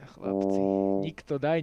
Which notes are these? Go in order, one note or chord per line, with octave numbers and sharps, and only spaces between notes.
G2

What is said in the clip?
chlapci. Nikto, daj